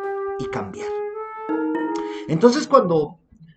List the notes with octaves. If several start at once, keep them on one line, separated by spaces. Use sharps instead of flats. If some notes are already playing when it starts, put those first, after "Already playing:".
Already playing: G4
G#4
A4
D#4 A#4
E4
G#4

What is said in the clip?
y cambiar. Entonces cuando